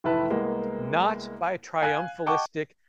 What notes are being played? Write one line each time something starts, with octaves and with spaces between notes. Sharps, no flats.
F1 A2 E3 E4 B4 A5
C2 G#3 A#3 B3
F5 G#5 F#6 G#6
D#5 F#5 G5 A5 C#6 D6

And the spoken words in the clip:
Not by triumphalistic